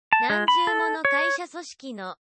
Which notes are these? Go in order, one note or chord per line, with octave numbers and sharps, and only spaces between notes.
A5
G#3
B5
A4
C#5